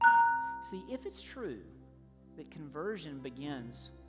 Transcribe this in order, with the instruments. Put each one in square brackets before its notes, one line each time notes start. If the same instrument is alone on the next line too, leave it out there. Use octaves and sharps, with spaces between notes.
[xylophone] A#5 F#6